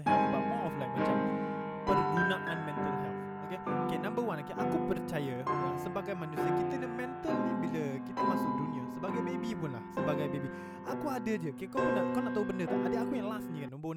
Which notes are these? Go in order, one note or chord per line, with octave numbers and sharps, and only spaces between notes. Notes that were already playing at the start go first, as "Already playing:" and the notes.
G2 D#3 G#3 C4 G#5
G2 D#3 G#3 C4
G2 D3 G3 B5
G6
G#6
G2 D3 G3
G2 D3 F3 B3 D6
G2 D3 F3 B3
F2 D3 F3 C6
F2 D3 F3
B2 G#3 C4
B2 G#3 C4 B5
G2 F3 C4
G2 F3 C4 C5
B2 B3
B2 B3 C5
B2 G3 B3